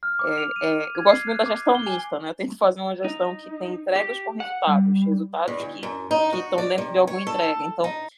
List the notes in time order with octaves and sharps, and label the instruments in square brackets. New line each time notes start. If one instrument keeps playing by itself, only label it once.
[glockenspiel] F6
D6
F7
D#7
G#6
C7
F#6
D6
G7
G#5
[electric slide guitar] D#4
G4
F#5
G3
[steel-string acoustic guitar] E2
D2
F#2
D#4
F#4
D5
C3
C#5
A4
D#4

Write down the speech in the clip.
é, é, eu gosto muito da gestão mista, né? Eu tento fazer uma gestão que tem entregas com resultados, resultados que que estão dentro de alguma entrega. Então,